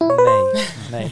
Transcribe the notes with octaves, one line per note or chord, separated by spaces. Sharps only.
E4
C#5
B4
C5